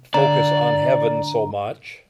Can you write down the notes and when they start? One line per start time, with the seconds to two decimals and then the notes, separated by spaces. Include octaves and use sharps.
0.14 D3 D5 A#5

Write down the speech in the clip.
focus on heaven so much.